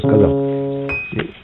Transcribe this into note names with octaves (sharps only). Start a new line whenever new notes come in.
C#3
D#7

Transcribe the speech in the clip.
сказал, и,